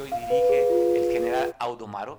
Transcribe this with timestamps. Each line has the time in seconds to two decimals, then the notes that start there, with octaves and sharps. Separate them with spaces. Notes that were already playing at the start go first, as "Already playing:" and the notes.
0.12 F5
0.30 B4
0.49 G#4
0.70 F4